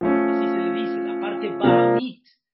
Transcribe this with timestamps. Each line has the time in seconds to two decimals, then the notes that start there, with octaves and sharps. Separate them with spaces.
0.01 F3 A3 C#4
1.63 C3 F3 A#3 D4